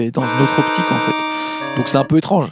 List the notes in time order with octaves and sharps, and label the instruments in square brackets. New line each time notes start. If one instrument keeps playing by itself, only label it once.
[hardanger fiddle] D#4 D6 [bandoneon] A4 B4 C5
[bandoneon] C#3 C#5 D5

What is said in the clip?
et dans une autre optique en fait. Donc c'est un peu étrange.